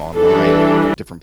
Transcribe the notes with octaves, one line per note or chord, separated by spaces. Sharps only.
E3 G3 D4 A4